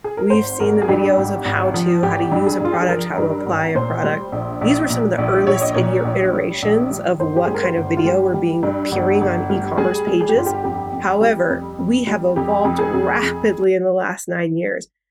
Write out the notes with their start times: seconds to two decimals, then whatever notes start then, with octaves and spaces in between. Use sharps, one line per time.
0.04 G#4
0.17 A#4
0.30 G#1 C5
0.60 G#1 A#4
0.82 G#4
0.88 G2 G4
1.17 G#1
1.45 G#1
1.74 F3
2.03 G#1 G4
2.32 G2
2.47 G#4
2.60 G2 F4
2.73 G4
2.82 G#4
2.89 F3 A#4
3.18 G2
3.46 G#1
3.75 A#2 C5
4.04 G3
4.32 A#1
4.61 A#1
4.90 A#2
5.18 A#1
5.47 A#1 C#5
5.62 D#5
5.74 A#2 C#5
6.05 A#1
6.33 G3
6.63 A#1
6.91 G3
7.19 G1 C5
7.36 G4
7.45 G3 G#4
7.54 A#4
7.63 C5
7.77 G1
7.97 F4
8.05 G3 G4
8.34 G3
8.63 G2
8.92 G1
9.21 G1
9.50 G3
9.78 G3 G#4
10.07 G3
10.21 G#4
10.29 G4
10.35 G1 F4
10.46 G4
10.64 F2 G4
10.93 F2
11.21 G3
11.50 F2
11.79 F2
12.07 G3
12.36 F2 G4
12.65 F2
12.79 G#4
12.94 F2
13.22 F2